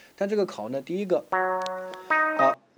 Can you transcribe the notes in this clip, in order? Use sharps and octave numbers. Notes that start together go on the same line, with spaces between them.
F#3
D#4
D#5